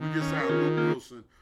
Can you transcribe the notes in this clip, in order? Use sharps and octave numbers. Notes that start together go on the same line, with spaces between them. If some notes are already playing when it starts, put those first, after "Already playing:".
Already playing: D#3
C#4
A#4
D#3 F4 G#4
A#3 F4 G#4